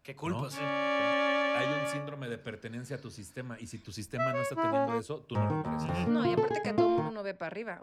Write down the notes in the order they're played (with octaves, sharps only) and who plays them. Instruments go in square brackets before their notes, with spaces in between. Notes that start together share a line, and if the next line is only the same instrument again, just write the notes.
[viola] C#4 D5
[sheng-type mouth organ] E5
C#5
E4
C#4
A#3
[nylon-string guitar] G#2
D#3
D#2
F2
A#3
F4
A4
G#4
G#3
F4
D#3